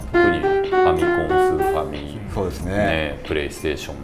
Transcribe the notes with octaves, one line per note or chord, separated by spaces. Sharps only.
F4
G4
F#4
F4
F#4
G4